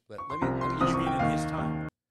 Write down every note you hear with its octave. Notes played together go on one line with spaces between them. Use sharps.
C#6
C6
C2 C3 F3 A#5
C6
C2 C3 F3 D#6
C#6
G5
D#2 D#3 F5
D#2 D#3